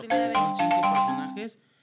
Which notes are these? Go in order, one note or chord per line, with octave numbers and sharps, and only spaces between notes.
D4 C5 F5
G3 G5 C6
D4 F5 A5
F5 A5
G3 G5 C6
G5 C6
C4